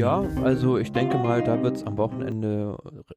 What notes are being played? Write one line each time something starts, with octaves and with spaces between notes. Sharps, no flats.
C3
D#3
C3
D#3
C#2
C#2
C3 F4
C2 F#4
C2 F4
C2 D#4
C3
C2
C2
C2
C3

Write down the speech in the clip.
Ja, also ich denke mal, da wird es am Wochenende